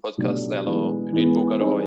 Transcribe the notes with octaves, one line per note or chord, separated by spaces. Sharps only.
B2 F#3 A3 D4 G4
E3 G#3 B3
E3 G#3 B3
G3 C4 D#4 G#4 C5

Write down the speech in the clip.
podkasten eller lydboka da